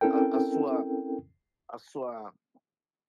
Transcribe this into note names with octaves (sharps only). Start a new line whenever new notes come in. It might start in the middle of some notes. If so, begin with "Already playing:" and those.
C4 C#4 E4 A4 A#4 G5